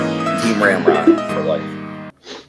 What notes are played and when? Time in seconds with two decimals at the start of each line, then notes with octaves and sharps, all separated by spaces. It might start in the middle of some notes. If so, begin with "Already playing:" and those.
Already playing: G#2 E3 A#3 C#4 D#5 D#6
0.20 D#6
0.26 E5 E6
0.61 A#2 G#3 B3
0.95 E5 E6
1.06 E5 E6
1.18 D#5 D#6
1.29 G#2 D#3 G3 A#3 D#5 D#6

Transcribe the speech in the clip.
Team Ramrod for life.